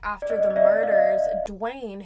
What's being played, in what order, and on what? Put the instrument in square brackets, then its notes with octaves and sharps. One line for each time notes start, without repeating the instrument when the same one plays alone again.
[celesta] D5
D#5
D#5
D5 E5
D#5 F5